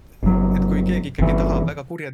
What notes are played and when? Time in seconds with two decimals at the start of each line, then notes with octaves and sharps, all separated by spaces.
0.23 G1 F#3
1.19 G1 E3